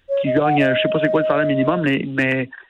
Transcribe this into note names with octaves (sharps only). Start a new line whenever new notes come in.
C#5
D#5
F#5
D#5